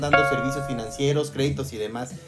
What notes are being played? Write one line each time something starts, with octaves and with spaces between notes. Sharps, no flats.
C#5 F5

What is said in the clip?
dando servicios financieros, créditos y demás.